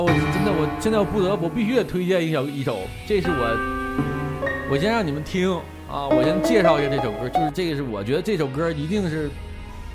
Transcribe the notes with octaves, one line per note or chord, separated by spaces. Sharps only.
D#2 D3 A#6 D7
C4 G4
D3
C#5 A#6
D#4
D#3
E4
E5
G#4
G#5
F#5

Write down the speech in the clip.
我真的，我现在我不得不必须得推荐一小一首，这是我我先让你们听啊，我先介绍一下这首歌，就是这个是我觉得这首歌一定是